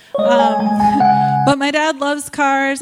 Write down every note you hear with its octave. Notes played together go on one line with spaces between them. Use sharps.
C#5
G#3 D#5
G#5
G#3 G#5
G#5
C#3 F#5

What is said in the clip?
Um, but my dad loves cars.